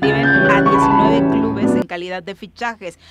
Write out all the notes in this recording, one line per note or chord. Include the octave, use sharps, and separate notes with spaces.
C#3 A6
G6
E3 G3 C#4
F#6
C#3 C#6
B5
A5
B5
E3 G3 C#4
A2
F#3 B3 D4